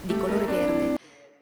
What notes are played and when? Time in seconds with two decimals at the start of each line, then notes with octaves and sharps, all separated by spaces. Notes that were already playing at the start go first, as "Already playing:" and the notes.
0.10 A3 G4
0.29 A3 A#4
0.48 C4 D4
0.67 E4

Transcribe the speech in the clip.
di colore verde.